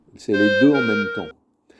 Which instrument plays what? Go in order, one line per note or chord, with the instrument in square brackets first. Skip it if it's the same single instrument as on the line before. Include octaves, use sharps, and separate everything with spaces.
[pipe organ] C5
A#4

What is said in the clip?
C'est les deux en même temps.